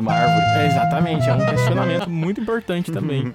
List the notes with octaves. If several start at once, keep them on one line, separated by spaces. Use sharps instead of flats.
E3 F5 G5
E3
A2
E3
E3
E3
B2 E5
G3 D#5
B2 B4
C4 C5 C#5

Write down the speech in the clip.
uma árvore. É, exatamente, é um questionamento muito importante também.